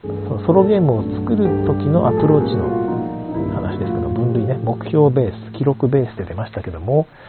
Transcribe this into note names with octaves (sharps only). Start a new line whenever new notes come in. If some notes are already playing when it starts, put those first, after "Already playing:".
G2 E3 A3 G#4
A#2 F#3 A#3 A4
G2 D3 F#3 A3
G2 D3 G3 G4
A2 F3 G#3
A4
G#4
G4
B2 G3 A#3 F#4
F#4
F4
A#2 F3 A#3 D#4
D#4
G2 D#3 G3 A#3 E4
F#4
A2 F3 A#3 F4
F#4
A2 F3 A3 G4